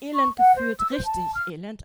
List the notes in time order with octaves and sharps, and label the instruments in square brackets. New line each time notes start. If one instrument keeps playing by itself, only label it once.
[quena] C#6
F#5
C5
E6
C5
A5
F6